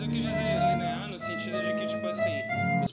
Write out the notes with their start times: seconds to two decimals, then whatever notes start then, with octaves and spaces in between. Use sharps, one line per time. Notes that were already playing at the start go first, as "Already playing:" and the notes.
Already playing: D#2 D3 F#3 A#3
0.25 E5
0.56 F5
1.20 A2 E3 G#3 E5
1.52 D#5
1.86 D#5
2.18 E5
2.50 F#2 C#3 F3 A3 F5